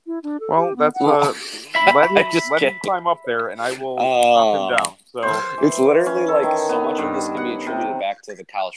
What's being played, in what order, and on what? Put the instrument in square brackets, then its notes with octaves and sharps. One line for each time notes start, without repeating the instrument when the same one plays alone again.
[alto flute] E4
D4
A4
G4
B3
F#5
A5
[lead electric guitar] E5 B5
[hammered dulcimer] C5
E3
C#4
A4
D#3
B3
G2
F#5
C3